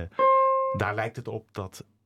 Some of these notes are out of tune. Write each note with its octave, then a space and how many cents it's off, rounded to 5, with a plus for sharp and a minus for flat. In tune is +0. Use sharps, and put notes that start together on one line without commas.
C5 +25